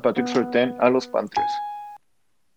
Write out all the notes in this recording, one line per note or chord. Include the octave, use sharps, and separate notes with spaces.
B3
G#5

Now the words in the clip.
Patrick Surtain a los Panthers.